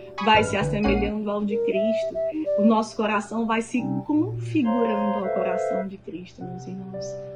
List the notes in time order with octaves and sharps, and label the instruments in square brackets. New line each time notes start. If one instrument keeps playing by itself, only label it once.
[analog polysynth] G#5 B5 C#6 D#6
A1 G2 G#3 B4 F6
A1 D3 B4
A#1 A#3 C#4 F#5 C7 D#7
[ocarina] A#4
E5
E5
D#4
D5
[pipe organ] C3 G3 C4 C#4 D#4
A#2
C5 C#5 F5 A#5 C6
A4 B4 C5 E5 F5